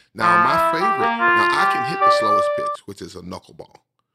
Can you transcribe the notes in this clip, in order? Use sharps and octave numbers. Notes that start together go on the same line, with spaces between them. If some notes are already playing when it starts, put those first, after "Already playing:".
F3
E4
G4
A#3
F4
G4
D5
D5